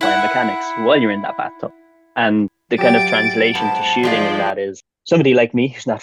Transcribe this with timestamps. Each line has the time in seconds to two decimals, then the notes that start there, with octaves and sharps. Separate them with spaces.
0.01 E4 F#5
2.78 F#3 G4 E5 A6 D7
3.55 G#2 B3 A5
4.03 F3 G#3 F4 D5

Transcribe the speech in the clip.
biomechanics while you're in that bathtub. And the kind of translation to shooting in that is somebody like me who's not